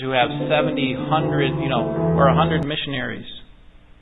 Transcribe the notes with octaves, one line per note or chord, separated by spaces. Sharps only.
D3
C4
C4
C4
D3
D2
E3
E4
A3
E2
E2
E2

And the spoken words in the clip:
who have 70, 100, you know, or 100 missionaries.